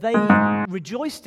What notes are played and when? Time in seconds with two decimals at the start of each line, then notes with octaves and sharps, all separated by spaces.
0.14 G#3
0.30 G#2